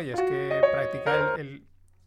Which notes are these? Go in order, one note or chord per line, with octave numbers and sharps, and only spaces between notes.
F4
F#4
D#5
C#5
A#4
C5
A#4